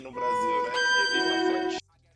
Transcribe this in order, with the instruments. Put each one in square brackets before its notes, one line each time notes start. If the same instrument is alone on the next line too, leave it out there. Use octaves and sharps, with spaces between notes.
[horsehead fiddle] B4
[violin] G6
[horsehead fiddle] E4 F#4